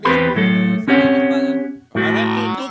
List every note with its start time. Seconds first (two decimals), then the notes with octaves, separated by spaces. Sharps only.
0.05 E2 C4 G4 B4 C5 B5
0.35 A2 F#3 A4
0.88 C4 C#4 G4 C#5 F#5
1.95 A2 A3 F#4